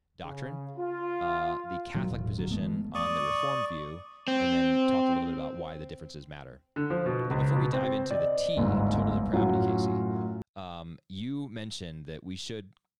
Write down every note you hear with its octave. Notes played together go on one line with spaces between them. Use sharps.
C#3
F4
A#2 D#3 F#3
E1 A2
G1 D3 F#3
E3 G#3 A3 B3
D5 C#6 D#6
C4
D3
F3
B2
C#2
B2
C4
D5 D#5
G1 D2 G#2
F#2 A2 F#3 C#4 F4 F#4